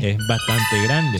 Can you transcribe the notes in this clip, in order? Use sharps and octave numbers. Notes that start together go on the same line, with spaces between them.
F#6
G6
D#6
B5
A5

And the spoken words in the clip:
es bastante grande.